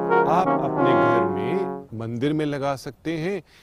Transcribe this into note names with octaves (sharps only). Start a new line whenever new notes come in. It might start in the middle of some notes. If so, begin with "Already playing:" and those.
Already playing: C#3 F3 G#3
F#4 A#4
C3 D#3 F#3 A#3 C#4
C#4 F4
C#3 F#3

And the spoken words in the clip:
आप अपने घर में मंदिर में लगा सकते हैं